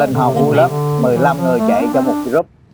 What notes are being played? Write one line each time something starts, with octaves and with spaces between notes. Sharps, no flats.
D3
C3
D3
C3
A#2
C3
D3
E3
F3
A3
A#3
D4
C4
D4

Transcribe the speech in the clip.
Linh hoạt vui lắm. 15 người chạy trong một group.